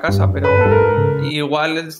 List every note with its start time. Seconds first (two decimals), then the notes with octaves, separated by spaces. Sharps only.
0.08 G2
0.27 F#2
0.44 G2 B4
0.61 G2 A4
0.71 G#2 A#4
0.97 C#3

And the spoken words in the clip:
casa, pero igual